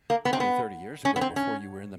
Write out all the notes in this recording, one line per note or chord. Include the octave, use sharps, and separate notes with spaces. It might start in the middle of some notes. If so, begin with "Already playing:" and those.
A#3
B3
C4
B3
C#4
B3
C4
C#4